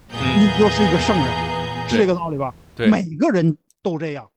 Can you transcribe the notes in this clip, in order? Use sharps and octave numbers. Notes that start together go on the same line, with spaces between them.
E2 A#2 B3 G#4 A#5 G6